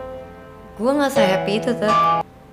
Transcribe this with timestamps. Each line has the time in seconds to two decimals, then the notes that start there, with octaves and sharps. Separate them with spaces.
1.16 E3 C#5 F#5
1.88 E3 G#3 F4 D6